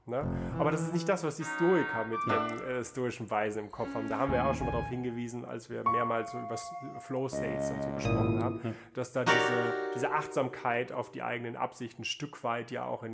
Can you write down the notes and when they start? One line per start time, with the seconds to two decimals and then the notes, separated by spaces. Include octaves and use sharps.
0.20 F1
0.53 E3
1.41 F#3 C#4 D#4
2.12 D6
2.29 D4 E5 F#5
3.81 C#4
4.29 D#2 A2 G#5
4.60 A1 D2 C3 G#5
5.86 F5 C#6
7.32 C#2 D#5
8.04 G#1 A#2 E4 D#6
9.26 D#4 F#4 G4 A#4 C#5 D5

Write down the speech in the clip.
Ja. Ne? Aber das ist nicht das, was die Stoiker mit ihrem äh, stoischen Weise im Kopf haben. Da haben wir ja auch schon mal darauf hingewiesen, als wir mehrmals so über Flow States und so gesprochen haben, ja. dass da diese, diese Achtsamkeit auf die eigenen Absichten ein Stück weit ja auch in